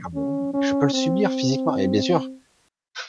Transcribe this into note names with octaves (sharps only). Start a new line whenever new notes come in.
C#4
C#4
C4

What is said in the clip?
Ah bon, je peux le subir physiquement. Et bien sûr,